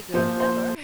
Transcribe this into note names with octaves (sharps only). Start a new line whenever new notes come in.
A#2 F3 C5
C5